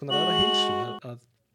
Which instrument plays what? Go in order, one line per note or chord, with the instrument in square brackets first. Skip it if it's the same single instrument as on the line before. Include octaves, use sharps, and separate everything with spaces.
[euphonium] G#3 [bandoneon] F#4 [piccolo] F#7